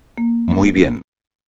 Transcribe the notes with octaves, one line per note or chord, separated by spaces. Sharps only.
A#3